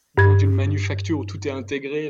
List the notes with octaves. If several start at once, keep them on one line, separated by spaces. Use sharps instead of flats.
G2 G#6